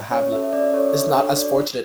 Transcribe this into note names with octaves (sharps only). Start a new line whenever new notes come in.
C#4 C#5
F#4 A4 E5
C#4 D5
F#4 A4 C#5
D4 C#5
F#4 A4
D4 D5